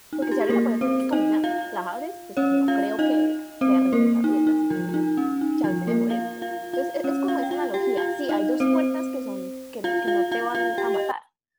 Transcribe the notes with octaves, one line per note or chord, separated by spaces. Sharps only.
D#4
F4
G4
G#4
A#3 A#4
C4 C5
D#4 D#5
F4 F5
C#4 C#5
F4 F5
D#4 D#5
C4 C5
A#3 A#4
D#4
D#4
F3 F4
F4
D#4
C#4
D#4
F3 F4
A#3 A#4
F4 F5
F4 F5
F4 F5
C#4 C#5
F4 F5
G5
F4 F5
G4 G5
F4 F5
D#4 D#5
C4 C5
F4 F5
F4 F5
F4 F5
F4 F5
G4 G5
D#5